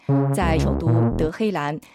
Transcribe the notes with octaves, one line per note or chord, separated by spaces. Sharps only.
C#3
C2
C#2
A#2
E1